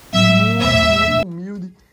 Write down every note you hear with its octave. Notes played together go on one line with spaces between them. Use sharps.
A2 F#3 C4 E5
E2 B2 A3 E5
B2 A3 D4